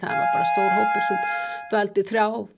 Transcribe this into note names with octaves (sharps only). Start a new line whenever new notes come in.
F5 G#5